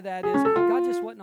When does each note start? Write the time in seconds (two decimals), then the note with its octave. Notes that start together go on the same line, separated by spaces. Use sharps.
0.23 G#4
0.34 C#4
0.45 A4
0.56 F4